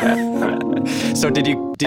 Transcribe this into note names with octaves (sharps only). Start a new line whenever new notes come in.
A#3
C#4 F4
C4 D#4
A#3 C#4
G4
C#4 F4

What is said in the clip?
had done it. So did you did